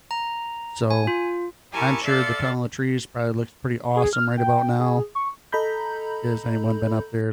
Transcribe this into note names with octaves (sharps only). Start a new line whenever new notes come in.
A#5
G#5
F4
E4 G4 A#4 G#5 A5 C#6
A4 D5 E5 F5 C6 A6
G#4
F6
G5
G#4
C#6
A4 D#5 A#5 B5 G6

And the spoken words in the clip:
So, I'm sure the tunnel of trees probably looks pretty awesome right about now. Has anyone been up there?